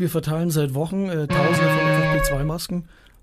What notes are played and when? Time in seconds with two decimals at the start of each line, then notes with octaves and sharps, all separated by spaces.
1.30 B1 F3 C#5
1.56 D#3